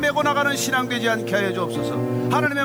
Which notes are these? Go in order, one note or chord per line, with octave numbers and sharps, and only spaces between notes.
A#2
A#2
B2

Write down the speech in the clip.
메고 나가는 신앙 되지 않게 하여 주옵소서. 하나님의